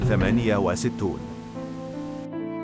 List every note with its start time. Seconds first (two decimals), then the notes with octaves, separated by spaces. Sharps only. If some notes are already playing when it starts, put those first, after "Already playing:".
0.01 B2
0.20 A#3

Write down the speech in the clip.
ثمانية وستون؟